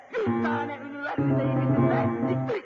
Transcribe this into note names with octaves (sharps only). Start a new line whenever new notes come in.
A#2
C#3
C3
C3
C3
C#3
A#2
C3
A#2
C3